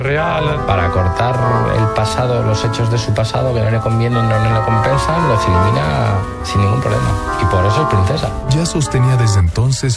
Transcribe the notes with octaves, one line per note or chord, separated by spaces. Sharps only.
G#3 C5
B4
B3 G4
F#4
G4
E4 G4
A3
F#4
G4
G#4
A3 A4
C#4
E4
A3
A3
C4
C4 D#5
D#5
D5
F#3 D#5
D#5
C5
F4 C#5
B4
A3
A#4
A4
A#4
F#4
B3
G4
B3 F#4
D#4
F4 G4
A3
A3
D4
D4 G#4
G4
F#4
G4
F#3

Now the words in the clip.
real. Para cortar el pasado, los hechos de su pasado que no le convienen, no le compensan, los elimina sin ningún problema. Y por eso es princesa. Ya sostenía desde entonces